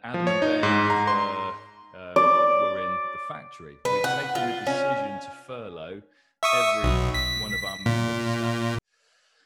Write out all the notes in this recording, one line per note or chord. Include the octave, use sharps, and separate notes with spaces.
F3
C#5
D#4
G#2
A#5
C6
D5
B4
F#5
F4
C#4
E5 C#6 D#6
B1
B6
A#2